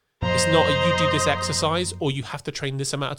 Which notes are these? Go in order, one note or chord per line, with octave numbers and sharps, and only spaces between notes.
F#2 A#2 F3 C5 D#5 A#5 C6